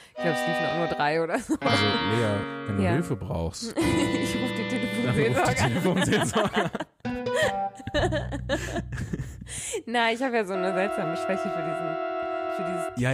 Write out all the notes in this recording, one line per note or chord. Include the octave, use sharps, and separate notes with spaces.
B3 G4 D#5
C#3 A#3
F2 A#2 E3 G3 D4 B4
B3
B4
G3
B1 G2
E4 F#4 E5 F5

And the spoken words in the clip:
Ich glaube, es liefen auch nur drei oder so. Also Lea, wenn du Ja. Hilfe brauchst, Ich rufe die dann ruf die Telefonseelsorge an. Telefonseelsorge. Na, ich habe ja so eine seltsame Schwäche für diesen, für dieses Ja,